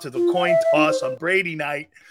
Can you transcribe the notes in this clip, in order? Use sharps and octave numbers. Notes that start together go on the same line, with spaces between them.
F4
F#5
E5
E5
D#4
C5
C5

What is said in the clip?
to the coin toss on Brady night